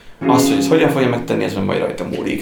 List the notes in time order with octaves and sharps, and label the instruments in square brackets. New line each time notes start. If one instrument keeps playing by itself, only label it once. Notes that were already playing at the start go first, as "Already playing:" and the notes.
[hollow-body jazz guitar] E3 C#4 F#4 G#4 F5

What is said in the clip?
Az, hogy ezt hogyan fogja megtenni, ez meg majd rajta múlik.